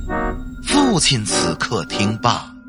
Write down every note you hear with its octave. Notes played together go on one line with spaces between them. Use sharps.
F#3 A#3 D#4 F#4
F#3 A#3 D#4 F#4
A#2 F#3 B3 D4 G4
A#2 F#3 B3 D4 G4